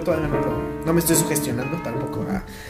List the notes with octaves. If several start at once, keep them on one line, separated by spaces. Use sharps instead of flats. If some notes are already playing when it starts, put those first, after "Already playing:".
Already playing: D3 A3 D#4
D3 A3 D#4
D3 A3 D#4
D3 A3 D#4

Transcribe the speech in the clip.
todavía no lo no me estoy sugestionando tampoco a,